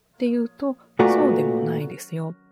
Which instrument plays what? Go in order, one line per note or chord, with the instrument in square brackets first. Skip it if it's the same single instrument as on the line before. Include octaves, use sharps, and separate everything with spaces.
[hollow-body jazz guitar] A#2 A3 F#4 B4 D5 A#5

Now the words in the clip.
ていうと、そうでもないですよ